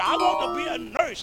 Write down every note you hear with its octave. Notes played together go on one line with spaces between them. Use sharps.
E4 A#5 C6 D#6
D5 D#5 G5 A#5 B5 C#6
F4 F5 D6 E6
E4